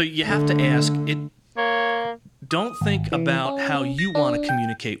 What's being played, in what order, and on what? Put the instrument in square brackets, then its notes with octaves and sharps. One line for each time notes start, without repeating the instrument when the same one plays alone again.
[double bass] D3 A3
[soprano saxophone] A#3 [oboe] C#5
[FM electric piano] D#6
G#1
E3
C#4
C#4
A#6
D4
G5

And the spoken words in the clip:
you have to ask it. Don't think about how you want to communicate